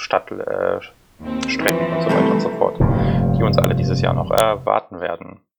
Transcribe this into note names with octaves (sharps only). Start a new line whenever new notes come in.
D#2 C4
E3 F3 C4
G2 C3 A3
F1 G2 A#2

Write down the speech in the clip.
Stadtstrecken äh, Strecken und so weiter und so fort, die uns alle dieses Jahr noch erwarten werden.